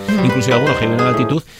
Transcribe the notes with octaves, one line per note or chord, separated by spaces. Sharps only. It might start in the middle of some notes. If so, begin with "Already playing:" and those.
Already playing: G2
C5
G3
B4
D#3 B4
C5
G2
G#4
A2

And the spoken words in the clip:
Incluso hay algunos que viven en altitud